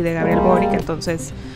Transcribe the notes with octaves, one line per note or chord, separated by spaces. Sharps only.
G3 G#3 A#3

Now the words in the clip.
de Gabriel Boric, entonces,